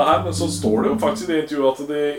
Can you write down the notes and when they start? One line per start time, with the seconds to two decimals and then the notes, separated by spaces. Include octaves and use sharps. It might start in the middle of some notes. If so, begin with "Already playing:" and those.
Already playing: F3
0.12 G2
0.38 D4
0.65 A3
0.92 A3